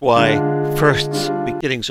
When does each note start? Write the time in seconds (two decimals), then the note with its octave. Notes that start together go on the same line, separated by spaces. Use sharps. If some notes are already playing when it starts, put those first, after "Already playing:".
0.15 D3 G#3 D4 F4
1.11 G3 D4 F4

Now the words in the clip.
why firsts, beginnings